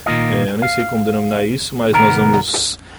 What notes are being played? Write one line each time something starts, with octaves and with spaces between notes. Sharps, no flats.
A#2 D#3 A#3 F4 D#5
F5
C2 D#3 B3 A#4 A#5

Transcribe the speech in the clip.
é, eu nem sei como denominar isso, mas nós vamos,